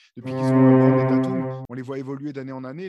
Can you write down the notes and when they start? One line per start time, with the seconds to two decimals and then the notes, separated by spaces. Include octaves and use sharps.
0.27 C3